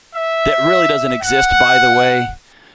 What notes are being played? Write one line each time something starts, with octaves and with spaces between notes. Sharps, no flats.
E5
F#5